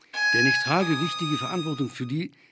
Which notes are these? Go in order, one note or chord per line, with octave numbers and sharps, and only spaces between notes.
G#5
D#6